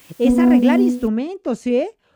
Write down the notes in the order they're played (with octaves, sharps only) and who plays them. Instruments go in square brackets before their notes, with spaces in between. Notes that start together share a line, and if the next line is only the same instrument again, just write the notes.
[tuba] B3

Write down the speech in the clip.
es arreglar instrumentos, ¿eh?